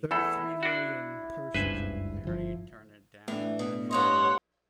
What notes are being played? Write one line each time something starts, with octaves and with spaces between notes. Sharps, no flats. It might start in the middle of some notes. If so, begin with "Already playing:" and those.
E2 A3 E4 A4
D4 F#4
F#1 C#2 G2 B4 C5 G#5
G1 F3
A2 E3 D4
B2
G2 A#3 C#5 D#5 F#5 C6